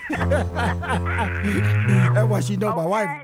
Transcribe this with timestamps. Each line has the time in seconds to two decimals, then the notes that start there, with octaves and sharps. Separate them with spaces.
0.15 F2
0.50 F2
0.83 F2
1.52 G#2
1.86 B2